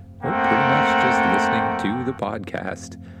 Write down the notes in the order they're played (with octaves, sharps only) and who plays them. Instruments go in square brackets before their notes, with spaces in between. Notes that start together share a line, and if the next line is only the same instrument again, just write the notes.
[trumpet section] A3 A#3 C4 F#5 G5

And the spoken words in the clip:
or pretty much just listening to the podcast.